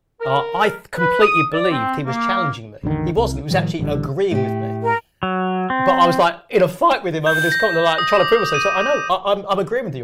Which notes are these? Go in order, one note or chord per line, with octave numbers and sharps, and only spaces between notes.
A#4
B4
D#6
D5
C4
A#3
A1 E2 D3 D#3
C2
A2 D#3 F3 G3
A1 G2 D3
A2 G4
A#4
F#3
C4
G6
A#6
D#6
D6
D#7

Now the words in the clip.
uh, I completely believed he was challenging me. He wasn't. He was actually agreeing with me. But I was like in a fight with him over this comment, like trying to prove myself. So I know I, I'm, I'm agreeing with you.